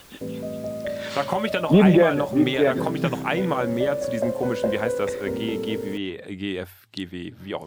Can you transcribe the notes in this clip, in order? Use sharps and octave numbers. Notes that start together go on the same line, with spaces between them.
A2 E3 G3 C4 B4
D#5
D#5
D5
C#5
D5
D#5
D#5
D5
C#5
G4
A4
C3 E3 G3
B4
C#5
D5
C#5
C5
B4
C5
B4
B4
A#2 G3 C4 A#4
A4
A#4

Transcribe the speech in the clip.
Da komme ich dann noch Lieben einmal gerne, noch mehr, da komme ich dann noch einmal mehr zu diesem komischen, wie heißt das, äh, G, GW, GF, GW, wie auch